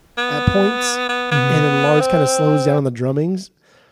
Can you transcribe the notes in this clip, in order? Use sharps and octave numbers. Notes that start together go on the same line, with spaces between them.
B3
B3
B3
C4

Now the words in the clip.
at points mm-hmm. and then Lars kind of slows down on the drummings.